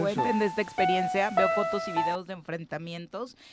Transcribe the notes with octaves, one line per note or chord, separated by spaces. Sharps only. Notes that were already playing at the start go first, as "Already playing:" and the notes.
A5
F#5
E5
A5